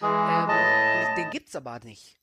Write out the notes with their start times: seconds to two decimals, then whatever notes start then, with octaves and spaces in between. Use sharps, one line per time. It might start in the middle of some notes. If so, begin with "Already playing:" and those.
0.02 E3 G#3 G#4
0.48 A2 D#5 A5